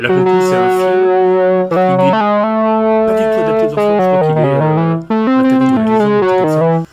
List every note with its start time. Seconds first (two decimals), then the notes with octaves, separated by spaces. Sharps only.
0.09 F#3
0.26 F#3
1.71 E3
1.76 F#3
1.98 F#3
2.13 A3
2.21 G#3
2.44 A3
3.77 G#3
3.99 F#3
4.21 D#3
4.36 D#3
4.44 C#3
4.60 D#3
4.77 E3
5.10 A3
5.27 C4
5.44 C4
5.61 C4
5.77 A3
6.00 G#3
6.22 F#3
6.44 D#3
6.61 E3